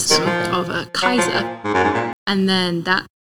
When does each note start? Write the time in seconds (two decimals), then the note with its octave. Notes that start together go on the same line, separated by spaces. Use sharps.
0.10 D#3
0.26 F3
1.03 F#3
1.18 F3
1.33 A#2
1.64 G#2
1.74 F#2
1.84 G#2
1.95 A#2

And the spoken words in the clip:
system Okay. of a Kaiser, and then that